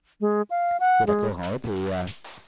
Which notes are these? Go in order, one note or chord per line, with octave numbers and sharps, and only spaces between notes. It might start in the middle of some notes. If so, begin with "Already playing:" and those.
G#3
F5
F#5
G#3